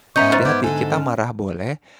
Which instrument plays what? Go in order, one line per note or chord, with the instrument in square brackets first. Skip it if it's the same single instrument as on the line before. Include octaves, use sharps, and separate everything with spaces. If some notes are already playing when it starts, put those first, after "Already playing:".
[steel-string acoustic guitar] B3 C#4 D#5 [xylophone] E5 A#5 G6 [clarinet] C#6
[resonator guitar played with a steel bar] G#2 [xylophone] C5 A6
[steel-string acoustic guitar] B3 [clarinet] D6 [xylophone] G6 G#6
[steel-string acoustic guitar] D3 A4 [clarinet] G#5
[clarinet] C#4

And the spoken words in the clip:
Nah, hati-hati, kita marah boleh,